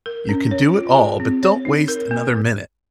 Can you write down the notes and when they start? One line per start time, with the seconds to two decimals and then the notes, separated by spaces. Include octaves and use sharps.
0.06 A#4
0.29 C#4
0.51 C#5
0.74 F4
0.97 G#4
1.20 C4
1.43 C#5
1.65 D#4
1.88 A#4
2.11 A#3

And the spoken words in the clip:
You can do it all, but don't waste another minute.